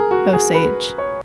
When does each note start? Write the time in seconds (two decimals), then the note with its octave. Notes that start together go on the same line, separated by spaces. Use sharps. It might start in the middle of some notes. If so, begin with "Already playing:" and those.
Already playing: G#4 A#4
0.11 F#4
0.33 G#4
0.54 B4
0.98 C#5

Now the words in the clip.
osage